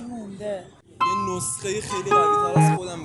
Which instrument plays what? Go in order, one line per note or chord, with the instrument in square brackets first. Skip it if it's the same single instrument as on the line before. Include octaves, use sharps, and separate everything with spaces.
[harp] C6 E6
[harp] G#4 [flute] D#6
[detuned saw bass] D#3 [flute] G#5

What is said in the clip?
مونده؟ یه نسخه خیلی قوی تر از خودم